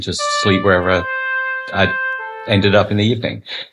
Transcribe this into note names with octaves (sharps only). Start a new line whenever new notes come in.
D5
C5
C5
A4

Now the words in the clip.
just sleep wherever I'd ended up in the evening.